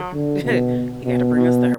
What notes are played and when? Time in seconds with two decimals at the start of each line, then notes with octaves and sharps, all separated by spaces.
0.13 D3
0.43 B2
1.05 B2
1.35 B2